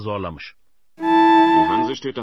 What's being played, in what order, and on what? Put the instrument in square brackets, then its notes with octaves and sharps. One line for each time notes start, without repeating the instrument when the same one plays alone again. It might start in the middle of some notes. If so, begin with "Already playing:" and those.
[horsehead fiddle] E4 A5